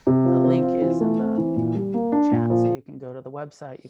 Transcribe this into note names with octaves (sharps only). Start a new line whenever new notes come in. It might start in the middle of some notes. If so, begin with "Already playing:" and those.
C3
F3
C4
F4
E3
A3
C4
E3
A#2
G3
A#3
D4
A#2
F3